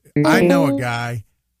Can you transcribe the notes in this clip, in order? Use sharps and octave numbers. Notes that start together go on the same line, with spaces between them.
D3
D#4
A#3
F3
C#4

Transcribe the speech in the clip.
I know a guy